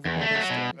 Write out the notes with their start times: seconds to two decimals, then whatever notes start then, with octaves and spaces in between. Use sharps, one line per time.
0.05 E2
0.21 A3
0.35 F#3
0.50 B2